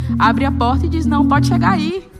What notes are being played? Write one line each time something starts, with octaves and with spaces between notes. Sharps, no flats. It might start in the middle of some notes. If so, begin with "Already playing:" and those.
Already playing: E2 B2
A#3
C#4
E2
E2
E2
E2
A#3
C#4
B2
A#3
G3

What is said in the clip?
abre a porta e diz: "Não, pode chegar aí.